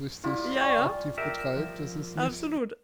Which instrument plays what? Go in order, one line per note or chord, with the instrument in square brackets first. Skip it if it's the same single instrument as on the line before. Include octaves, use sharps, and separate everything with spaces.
[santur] G3 F4 [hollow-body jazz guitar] E4
[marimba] D5 G5 C#6 [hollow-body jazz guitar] G#5
[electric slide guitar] G4 A#4 E5
[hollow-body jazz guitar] F3